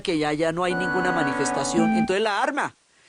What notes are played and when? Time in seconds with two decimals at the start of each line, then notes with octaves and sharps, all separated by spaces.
0.71 D3 B3 C#4 F#6
1.77 A3 G5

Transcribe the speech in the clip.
que ya, ya no hay ninguna manifestación. Entonces la arma.